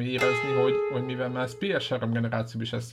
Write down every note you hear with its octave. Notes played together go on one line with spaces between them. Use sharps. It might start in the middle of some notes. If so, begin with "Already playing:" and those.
G#4 A4